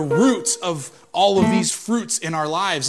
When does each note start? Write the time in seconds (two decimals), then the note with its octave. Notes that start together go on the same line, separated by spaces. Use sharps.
0.11 A#4
1.37 A3 A#3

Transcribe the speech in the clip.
roots of all of these fruits in our lives.